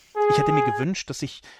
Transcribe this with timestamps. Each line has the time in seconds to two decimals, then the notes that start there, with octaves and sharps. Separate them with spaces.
0.16 G#4